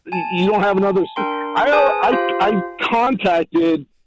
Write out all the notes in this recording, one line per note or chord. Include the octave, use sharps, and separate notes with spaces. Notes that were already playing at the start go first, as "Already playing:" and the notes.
G#5 A5
D4 A#4 G5 A#5 C6
G#4 B4 C5 G#5 A5 D#6
F4 G4 C5 F5